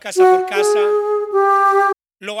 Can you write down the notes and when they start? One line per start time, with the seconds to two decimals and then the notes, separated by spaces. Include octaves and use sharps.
0.17 F#4
0.55 G#4
1.32 G4